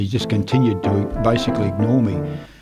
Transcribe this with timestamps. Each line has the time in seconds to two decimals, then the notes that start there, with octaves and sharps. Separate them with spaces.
0.21 E3 A3 C4
0.52 F4 A4
0.83 A3 C4 D4 E4 F4 G4
1.16 E4
1.26 F4
1.36 C4 E4
1.47 C3 E3 A#3 C4 E4
1.79 A#3 D4
2.11 E2 D3 F3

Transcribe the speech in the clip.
He just continued to basically ignore me,